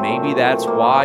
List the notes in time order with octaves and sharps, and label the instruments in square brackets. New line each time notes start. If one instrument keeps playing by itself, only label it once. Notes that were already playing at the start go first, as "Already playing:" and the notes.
Already playing: [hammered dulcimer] F#3 A3 C4
A#2
A#2
E3
A3
A2 A#3
A2